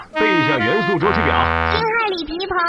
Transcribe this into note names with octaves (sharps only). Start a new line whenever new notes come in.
D#4
F4
E2